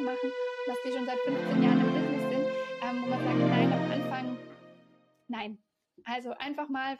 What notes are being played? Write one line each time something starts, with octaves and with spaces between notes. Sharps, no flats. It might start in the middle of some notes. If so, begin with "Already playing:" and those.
Already playing: B4
D3 F3 A3 C4 C5
C3 F3 A#3 D#4 D5
D#5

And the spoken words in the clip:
machen, dass die schon seit 15 Jahren im Business Sind, ähm, wo man sagt, nein, am Anfang, nein. Also einfach mal